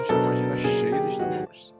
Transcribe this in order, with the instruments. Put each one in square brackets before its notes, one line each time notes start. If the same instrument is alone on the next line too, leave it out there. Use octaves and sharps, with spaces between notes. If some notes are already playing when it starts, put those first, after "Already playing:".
Already playing: [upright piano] A#4 C5
[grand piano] B2 F#3 B3 D4 [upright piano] A4
[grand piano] C#3 F#3 A#3 [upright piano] G#4
[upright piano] G4
[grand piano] G#2 D#3 F#3 B3 [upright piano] F#4